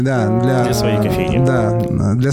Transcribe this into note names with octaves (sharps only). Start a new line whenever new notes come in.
F#3
G#3
F#3
F3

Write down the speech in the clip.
да, для Для своей кофейни. Да, для